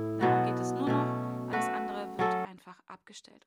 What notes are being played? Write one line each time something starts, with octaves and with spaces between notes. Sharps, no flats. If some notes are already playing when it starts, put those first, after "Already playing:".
Already playing: A2 E4
B2 F#3 B3 F#4
B2 A3 C#4
A3 F#4 B4
F#3 C#4 A4